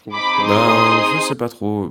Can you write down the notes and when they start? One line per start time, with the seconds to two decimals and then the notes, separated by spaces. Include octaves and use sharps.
0.13 C4 D#4 G#4 B5 D6
0.48 C6 D#6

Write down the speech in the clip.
trouve. Enfin, je sais pas. Ben, je sais pas trop.